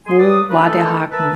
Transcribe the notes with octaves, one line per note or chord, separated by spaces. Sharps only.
G#4 G#5 C6
G2 F#3 B4 D5 D#6
A#3 D4 D#4 F#4 B4
D#3 E3 A3 D4 D#4 A4
A#4 B4 E5 A5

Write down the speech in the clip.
Wo war der Haken?